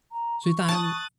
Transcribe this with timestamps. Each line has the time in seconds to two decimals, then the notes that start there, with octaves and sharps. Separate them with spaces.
0.11 A#5
0.44 C#6
0.69 A5 D#6 F#6 A6